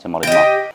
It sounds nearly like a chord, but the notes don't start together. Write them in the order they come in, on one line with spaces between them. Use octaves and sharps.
G5 D#5 G4